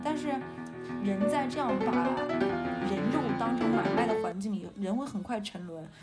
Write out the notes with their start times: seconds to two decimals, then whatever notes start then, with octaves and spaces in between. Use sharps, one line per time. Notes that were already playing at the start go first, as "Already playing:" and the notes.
Already playing: E2
0.08 B2
0.24 B2
0.41 E2
0.57 E2
0.73 B2
0.89 E2
1.05 B2
1.20 B2 D4 D5
1.37 E2
1.52 B2
1.69 E2 C4 C5
1.80 A3 A4
1.85 B2
1.93 B3 B4
2.01 B2 C4 C5
2.17 B2 D4 D5
2.29 E4 E5
2.33 E2
2.41 G3 G4
2.49 E2 F4
2.65 F2
2.81 F2
2.97 D3
3.13 F2
3.29 F2
3.45 F2
3.61 D3 E4
3.73 F4
3.77 F3
3.85 G3 G4
3.93 F2 A3 A4
4.09 A3 A4